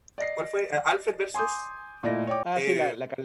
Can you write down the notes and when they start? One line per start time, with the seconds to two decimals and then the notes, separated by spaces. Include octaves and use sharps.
0.18 D5 D#5 A#6 C7
1.34 G#5 C6 D6 D#6 G6
2.03 A#2 A3 E4 D5 D#5 A#6
2.27 C#5 D5 G5 D6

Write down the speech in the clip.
¿Cuál fue? Alfred versus. Ah, sí, la, eh,